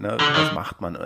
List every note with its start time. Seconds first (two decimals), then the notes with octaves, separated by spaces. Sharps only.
0.20 D3
0.36 D#3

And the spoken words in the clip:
Ne? Was macht man?